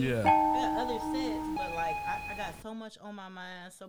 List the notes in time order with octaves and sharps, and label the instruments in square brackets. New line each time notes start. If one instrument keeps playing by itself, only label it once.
[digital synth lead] D#4 [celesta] D#5 G5 A5
[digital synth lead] G#5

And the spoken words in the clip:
Yeah. I got other sets, but like I, I got so much on my mind, so